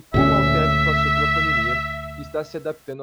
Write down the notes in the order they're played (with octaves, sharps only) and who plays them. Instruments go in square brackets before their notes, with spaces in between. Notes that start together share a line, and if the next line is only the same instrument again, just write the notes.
[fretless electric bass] D2 A#2 C#4 [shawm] E5